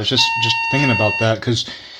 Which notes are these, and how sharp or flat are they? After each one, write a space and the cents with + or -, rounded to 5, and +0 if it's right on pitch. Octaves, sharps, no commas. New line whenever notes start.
A#5 -35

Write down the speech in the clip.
It's just just thinking about that because